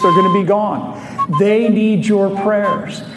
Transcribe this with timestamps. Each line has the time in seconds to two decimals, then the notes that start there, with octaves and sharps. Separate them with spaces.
0.01 C6
1.18 C#6
1.33 C6
1.47 D#5
1.62 D#5
2.35 G5
2.64 C6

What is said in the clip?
They're going to be gone. They need your prayers.